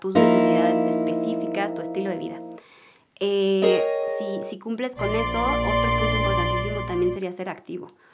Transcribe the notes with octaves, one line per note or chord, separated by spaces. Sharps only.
F3 A#3 D#4 E4
G#4 A#4 C#5 D#5 G5
A#1 D5 C6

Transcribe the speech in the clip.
tus necesidades específicas, tu estilo de vida. Eh, si, si cumples con eso, otro punto importantísimo también sería ser activo.